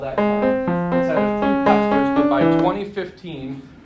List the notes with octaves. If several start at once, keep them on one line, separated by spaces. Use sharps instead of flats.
G#3
C4
F3
C4
G#3
C#4
G#3
C#4
D4
E3